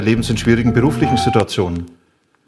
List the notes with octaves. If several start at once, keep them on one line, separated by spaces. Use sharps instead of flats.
E1 A#2 E3
B2 A#3 A4
F2 G5